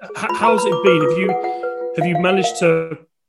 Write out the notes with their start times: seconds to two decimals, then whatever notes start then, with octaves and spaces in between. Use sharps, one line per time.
0.09 G#4
0.29 F4 B5
0.43 B4 A#5
0.58 B5
0.67 F4
0.72 D6
0.86 B4 D6
1.01 F4 D#6
1.24 G#4
1.29 F#5
1.43 F4 F#5
1.63 B4
1.81 F4
2.00 F4 F5
2.15 F4 F5
2.29 F#5
2.38 A#4
2.44 F5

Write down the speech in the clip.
How's it been? Have you have you managed to